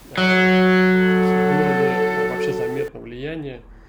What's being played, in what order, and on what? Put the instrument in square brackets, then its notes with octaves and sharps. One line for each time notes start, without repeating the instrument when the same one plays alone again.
[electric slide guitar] F#3
[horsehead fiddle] A4